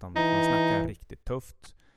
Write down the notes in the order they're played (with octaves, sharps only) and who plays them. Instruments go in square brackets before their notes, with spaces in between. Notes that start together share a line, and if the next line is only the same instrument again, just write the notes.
[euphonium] E3 [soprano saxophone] D#4